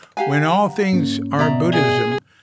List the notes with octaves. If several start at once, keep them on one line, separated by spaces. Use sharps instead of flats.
G4 F5 F#5 G#5 A#5
G#2 A#3 C#4
B2 D5 E5 A#5
G#4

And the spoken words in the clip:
when all things are Buddhism,